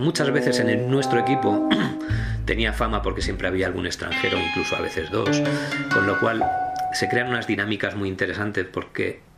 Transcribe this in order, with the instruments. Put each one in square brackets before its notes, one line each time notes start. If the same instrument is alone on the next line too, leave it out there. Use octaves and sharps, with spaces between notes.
[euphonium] B2
[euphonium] C3 [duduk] C4
[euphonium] D#4
[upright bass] A1 A2
G#3 C4
[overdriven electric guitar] C4
G#5
[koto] D3
C#3
F5
F#4
[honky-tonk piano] F#5